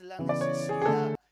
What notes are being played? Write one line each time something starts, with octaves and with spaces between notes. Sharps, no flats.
C#3 E3 B3
D5
C#5
G#4
G#4
D3 A3 A4